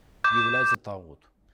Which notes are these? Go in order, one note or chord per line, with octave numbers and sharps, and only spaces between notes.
D6 G6